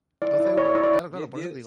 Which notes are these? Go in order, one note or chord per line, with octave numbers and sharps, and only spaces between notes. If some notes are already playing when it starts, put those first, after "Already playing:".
E4 D5
D5
E4
D5
E4 C#5
D5
E4 C#5
D5